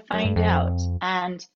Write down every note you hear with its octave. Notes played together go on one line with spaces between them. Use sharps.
F#2
G2
F2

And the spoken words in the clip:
find out. And